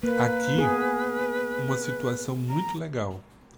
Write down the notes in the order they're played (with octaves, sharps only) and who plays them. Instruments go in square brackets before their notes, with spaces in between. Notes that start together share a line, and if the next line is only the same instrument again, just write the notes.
[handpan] A#3 [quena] B4
[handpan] B3 G#4
[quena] A#5